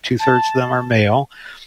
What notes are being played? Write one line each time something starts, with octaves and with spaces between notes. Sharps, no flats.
A5